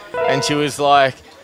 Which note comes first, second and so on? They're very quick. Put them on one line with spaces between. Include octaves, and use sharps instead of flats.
B4 E5 A#4 F5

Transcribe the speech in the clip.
and she was like,